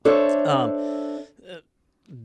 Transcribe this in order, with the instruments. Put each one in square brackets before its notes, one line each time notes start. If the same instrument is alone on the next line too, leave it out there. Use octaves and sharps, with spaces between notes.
[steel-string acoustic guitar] D4 A4 C5 C#5 E5